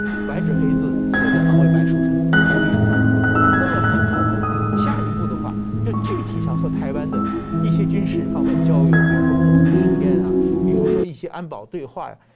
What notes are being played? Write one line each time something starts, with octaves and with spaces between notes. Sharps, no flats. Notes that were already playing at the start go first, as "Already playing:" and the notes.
Already playing: G#3 F#6
D#4
E3
C4
G#3
D#4
C4 G#6
E3
E3
E4
C4
E3
G#3 F#6
D#4
A2
C4 F#6
G#3
F#6
D#4 E6
F#6
G#3 G#6
A2
F#6
A2
D#4 E6
G#3
D#6
A2
G#3 E6
A2
A2
D#4
G#3
A2
G#3 C#6
E4
E3
C4
G#3
E4
G#3 E6
E4
E3
C4
G#3
E4
C4
E3
E3
E4 G#6
C4
E3
C#4
F#3
F#3
E4
C#4
F#3
A3